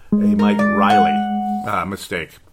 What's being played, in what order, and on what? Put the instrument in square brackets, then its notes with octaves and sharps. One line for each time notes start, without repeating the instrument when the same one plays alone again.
[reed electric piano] G#3
[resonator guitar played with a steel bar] A#4
D5
F#5